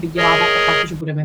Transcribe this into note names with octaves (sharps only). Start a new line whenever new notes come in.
G#4 A#4 C#5 D#5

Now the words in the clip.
vydělávat a tak, že budeme